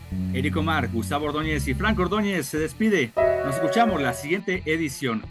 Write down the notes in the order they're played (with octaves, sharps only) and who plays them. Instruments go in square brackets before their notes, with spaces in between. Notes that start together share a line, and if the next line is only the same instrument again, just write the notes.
[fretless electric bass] F#2
C#2
[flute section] F#4 C#5 [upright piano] D#5 E5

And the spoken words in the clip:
Eric Omar, Gustavo Ordóñez y Franco Ordóñez se despide. Nos escuchamos la siguiente edición.